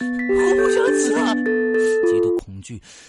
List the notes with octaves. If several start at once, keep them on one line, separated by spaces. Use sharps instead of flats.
B3 A6
B6
G4
A6
A4 G6
D4 A6
B3 A6
A4 A6
A4 A6
F4